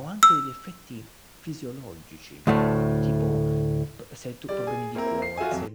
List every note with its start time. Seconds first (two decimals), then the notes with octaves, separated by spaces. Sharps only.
0.23 E6
2.47 D2 A2 A3
4.49 G3 D5
4.67 G#4 G#5
4.95 A#3 C4 E4 A#4
5.22 C7
5.37 F4 F#4 A4 E5 G#5
5.52 F2 F#3